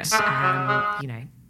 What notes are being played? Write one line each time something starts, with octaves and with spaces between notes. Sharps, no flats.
A3
G#3
F#3
G#3